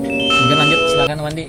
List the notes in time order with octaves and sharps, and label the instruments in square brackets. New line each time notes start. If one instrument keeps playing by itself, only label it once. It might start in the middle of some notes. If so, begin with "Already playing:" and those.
Already playing: [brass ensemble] B2 G3 A#3 C#4
[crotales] E7
G7
E6 E7
[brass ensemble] A#3 C#4 E4 G#4 B4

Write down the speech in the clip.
Mungkin lanjut silakan Wandi.